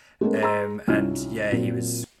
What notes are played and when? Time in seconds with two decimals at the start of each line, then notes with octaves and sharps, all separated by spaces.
0.21 G#3 A3 B3 C#4 A4 A#4
0.41 G#4 A#5 C6 E6
0.88 C2 C#4 D#4 F4 F6
1.52 A#2 F#3 C4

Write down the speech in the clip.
Um, and yeah, he was